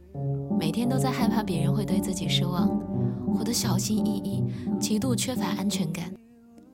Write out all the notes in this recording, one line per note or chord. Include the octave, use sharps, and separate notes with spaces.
C#3
G3 D4
C#3
G3 D4
C#3
G3 D4
C#3
G3 D4
B2
G3 D4
B2
G3 D4
B2
G3 D4
B2
G3 D4
F#3